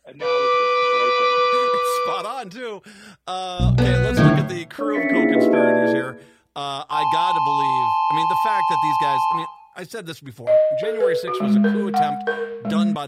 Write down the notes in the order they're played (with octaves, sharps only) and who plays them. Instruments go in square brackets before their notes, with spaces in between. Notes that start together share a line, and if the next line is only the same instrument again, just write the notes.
[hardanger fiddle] B4 D6
[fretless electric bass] B1
[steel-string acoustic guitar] B3
[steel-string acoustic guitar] A2 C#5 [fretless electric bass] D3 D#3 F#3
[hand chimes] D4 C#5
C#4 A#4 E5 A6 B6 C#7
A#3 C4 D4 E4 F4 G#4
D#4 F#4 G4 B4 D#5 E5
A#3 B4 D5 A5 G#6 D7
E4 G#4
[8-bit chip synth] G#5 A5 C6
[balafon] D#5
A4
B4
F#4
G#3
A#4
F#5
A#4
G#3